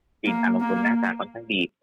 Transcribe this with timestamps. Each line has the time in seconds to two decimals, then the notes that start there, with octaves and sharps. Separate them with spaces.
0.27 A#3
0.60 A#3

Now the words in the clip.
ธีมการลงทุนน่าจะค่อนข้างดี